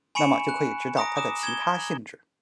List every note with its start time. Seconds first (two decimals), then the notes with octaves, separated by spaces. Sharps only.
0.15 G#5 B5 C#6 C#7 D7 E7
0.49 F#6
0.97 A#5 D#6 A#6 D7
1.16 D6 D#6 E7
1.43 G#6 E7 G7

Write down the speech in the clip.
那么就可以知道它的其他性质。